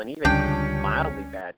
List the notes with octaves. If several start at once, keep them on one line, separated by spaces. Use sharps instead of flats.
C#2 D3 G3 C#4 D4 G5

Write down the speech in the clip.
and even mildly bad